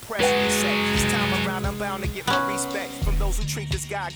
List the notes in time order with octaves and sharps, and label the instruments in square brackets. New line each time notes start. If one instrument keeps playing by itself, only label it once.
[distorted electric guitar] F#3 G#4 [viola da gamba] G#3 [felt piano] B4 F#5
[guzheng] B3 C#4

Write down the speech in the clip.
Press reset. This time around, I'm bound to get my respect from those who treat this God